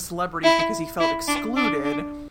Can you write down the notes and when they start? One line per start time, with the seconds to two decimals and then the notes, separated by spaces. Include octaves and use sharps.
0.43 E4
1.00 E4
1.28 D4
1.56 D4
1.84 D4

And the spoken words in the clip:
celebrities because he felt excluded.